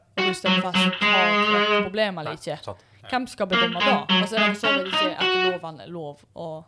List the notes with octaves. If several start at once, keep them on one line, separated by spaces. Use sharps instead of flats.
F#4
F#3
F#3
G#3
A#3
G#3
F#3
G#3
C#4
D#4
F#4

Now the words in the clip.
og ruser seg på fest har et problem eller ikke? sant? Hvem skal bedømme da? Og så er det for så vidt ikke etter loven lov å